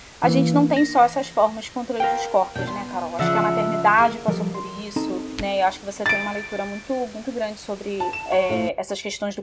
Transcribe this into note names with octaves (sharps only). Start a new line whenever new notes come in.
E3 A#3
A#6
A#4 F5 G5
B2 D4 G5
B3 C6
C#3 F3 D4 E5 F#5
A#3 G#4 A#4
F3 G3 A4 A#4 D#5
C6
C4 D#4 A4 A5 A#5
A6 D7
A5
E7
C#5
A2